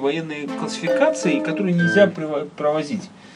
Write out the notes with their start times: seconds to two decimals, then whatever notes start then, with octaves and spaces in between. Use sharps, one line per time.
0.48 A3 C4 A4
0.87 D4 D#4 C5 E5
1.23 D#4 A4
1.79 A2 B3 G6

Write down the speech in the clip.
военной классификации, которые нельзя провозить